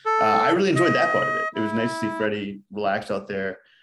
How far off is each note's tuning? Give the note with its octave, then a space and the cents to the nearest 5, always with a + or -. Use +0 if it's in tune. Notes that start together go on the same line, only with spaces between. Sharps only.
A4 +5
D#5 +25
E4 -15